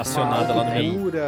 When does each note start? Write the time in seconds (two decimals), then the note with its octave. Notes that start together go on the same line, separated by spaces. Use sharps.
0.06 C3
0.36 D#3 F5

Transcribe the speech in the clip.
acionada uma lá no menu.